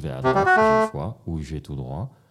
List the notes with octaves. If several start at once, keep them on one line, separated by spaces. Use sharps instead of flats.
C3
G3
F#4
A3